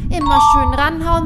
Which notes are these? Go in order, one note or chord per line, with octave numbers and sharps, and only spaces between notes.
C#6
A#5
A5
D6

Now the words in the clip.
immer schön ranhauen